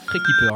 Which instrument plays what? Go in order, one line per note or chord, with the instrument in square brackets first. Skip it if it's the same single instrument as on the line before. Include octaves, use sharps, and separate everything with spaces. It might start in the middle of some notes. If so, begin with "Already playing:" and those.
[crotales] F6
G6